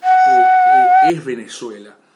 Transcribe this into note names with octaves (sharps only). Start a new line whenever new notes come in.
F#5